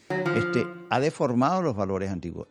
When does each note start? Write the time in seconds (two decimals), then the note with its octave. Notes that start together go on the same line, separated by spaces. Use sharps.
0.10 F#3
0.26 F3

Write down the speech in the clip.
Este ha deformado los valores antiguos.